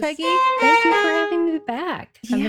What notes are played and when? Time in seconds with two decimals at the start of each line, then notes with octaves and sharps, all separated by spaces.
0.24 C5
0.58 A#4
0.92 G#4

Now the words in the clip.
Peggy. Thank you for having me back. I'm Yeah.